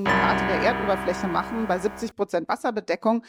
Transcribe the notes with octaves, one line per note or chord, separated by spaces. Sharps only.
C2 F#2 B5 A6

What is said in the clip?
eine Karte der Erdoberfläche machen. Bei 70 Prozent Wasserbedeckung